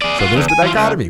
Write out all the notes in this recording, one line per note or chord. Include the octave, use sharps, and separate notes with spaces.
G#4 D5
F4 F#4
E2
G#5
E3 F4
C#2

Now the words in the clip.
So there's the dichotomy.